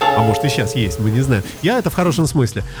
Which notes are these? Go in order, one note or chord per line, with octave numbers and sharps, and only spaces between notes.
C#4 G#4 A4 F5 A5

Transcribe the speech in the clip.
А может и сейчас есть, мы не знаем. Я это в хорошем смысле.